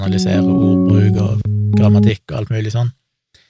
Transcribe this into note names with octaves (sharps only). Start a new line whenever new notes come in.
F#3
C#4
F#3
G#2
G#2
G#2
G#3